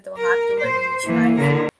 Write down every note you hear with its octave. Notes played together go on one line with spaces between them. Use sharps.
A#4
C5
E3 A#3
D3 A#4